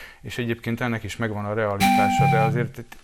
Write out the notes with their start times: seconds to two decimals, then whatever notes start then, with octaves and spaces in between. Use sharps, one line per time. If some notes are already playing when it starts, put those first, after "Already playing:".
1.81 G3 B3 G5
2.19 C#3 F3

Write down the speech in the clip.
és egyébként ennek is megvan a realitása, de azért